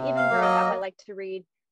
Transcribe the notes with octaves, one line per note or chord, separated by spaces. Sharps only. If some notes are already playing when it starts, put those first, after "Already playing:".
Already playing: C3
F5
F#3 A#3
D#5